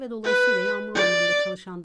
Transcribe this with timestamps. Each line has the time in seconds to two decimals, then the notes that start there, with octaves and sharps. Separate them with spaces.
0.24 B4
0.95 D5